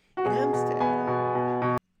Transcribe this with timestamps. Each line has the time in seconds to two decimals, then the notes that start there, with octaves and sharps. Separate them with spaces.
0.17 F#4
0.26 B2 G#4
0.53 B2
0.80 B3 G#5
1.07 B2
1.35 B2
1.62 B2